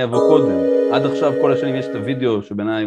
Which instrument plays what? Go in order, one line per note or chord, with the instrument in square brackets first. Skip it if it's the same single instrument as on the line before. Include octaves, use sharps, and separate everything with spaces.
[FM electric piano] C#4 G#4 A#4 B4 D5 D#5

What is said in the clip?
יבוא קודם. עד עכשיו כל השנים יש את הוידאו שבעיניי